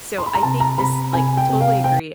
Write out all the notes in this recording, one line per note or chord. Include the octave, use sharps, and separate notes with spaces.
C6
B5
A#5
C3 A5
A#5
C3 B5
C3 G#5
G5
C3
F5
C3 G5